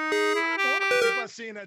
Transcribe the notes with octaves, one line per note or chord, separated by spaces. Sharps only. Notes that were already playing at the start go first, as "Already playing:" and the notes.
Already playing: D#4
G#4
E4
G4
G4
B4
G4 A#4